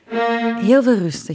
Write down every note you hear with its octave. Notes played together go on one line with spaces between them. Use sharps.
A#3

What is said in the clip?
heel veel rusten.